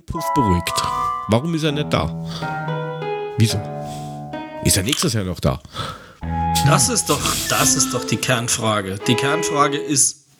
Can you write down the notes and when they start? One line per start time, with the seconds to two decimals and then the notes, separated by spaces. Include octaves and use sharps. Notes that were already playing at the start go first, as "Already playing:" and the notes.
0.14 C#4 E5 B5
0.66 B3 B5 C6 D6
1.68 E2
2.42 D#3
2.68 B4
3.02 G#4
3.50 D2
4.33 D#4
6.23 E2 G#5
7.24 E4
7.46 A6
7.62 C4
7.78 E6
7.97 A4
8.99 E4 G#4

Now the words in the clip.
Puff beruhigt? Warum ist er nicht da? Wieso? Ist er nächstes Jahr noch da? Das ist doch, das ist doch die Kernfrage. Die Kernfrage ist,